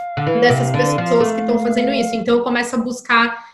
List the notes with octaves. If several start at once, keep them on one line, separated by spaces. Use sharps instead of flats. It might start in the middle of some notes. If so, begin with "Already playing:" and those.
Already playing: F5
D3
E3
C3
D3
F3
A3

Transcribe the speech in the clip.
dessas pessoas que estão fazendo isso. Então, eu começo a buscar